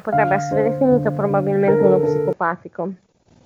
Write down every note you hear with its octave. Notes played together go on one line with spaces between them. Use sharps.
D3 F5
D3 C5
D3
D3
D3 A#4
A4
D3 A4